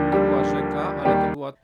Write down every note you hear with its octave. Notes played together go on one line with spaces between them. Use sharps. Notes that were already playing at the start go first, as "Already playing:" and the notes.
Already playing: D#2 D3 F3
G3 G4
D#2 D#3 G3 G4